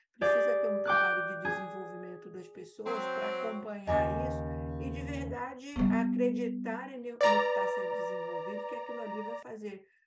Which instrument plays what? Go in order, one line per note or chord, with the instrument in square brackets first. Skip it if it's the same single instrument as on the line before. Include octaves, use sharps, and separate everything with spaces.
[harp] G4 G#4 D5
G5 D6 F#6
G#4
[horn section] F#3 C4
[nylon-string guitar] D#2 C#3 [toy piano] D#5 G#5 D6
[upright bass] G3 B3
[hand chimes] B4 A6 [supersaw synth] D5 A#5